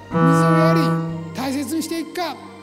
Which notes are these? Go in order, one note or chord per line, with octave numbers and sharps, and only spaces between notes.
E3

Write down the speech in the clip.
水をやり大切にしていくか